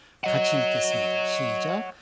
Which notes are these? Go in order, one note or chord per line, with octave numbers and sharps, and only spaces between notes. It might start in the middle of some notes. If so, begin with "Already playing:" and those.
C#5 D#5 F#5